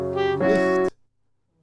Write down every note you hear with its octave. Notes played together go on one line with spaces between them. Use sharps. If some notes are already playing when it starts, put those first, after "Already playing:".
Already playing: F#2 C#3 F#3
G4
F#3 C#4 E4 F#4